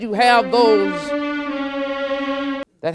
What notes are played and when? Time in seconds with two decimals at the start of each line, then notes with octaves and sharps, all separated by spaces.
0.18 C4
0.63 D4
1.07 D4
1.52 C#4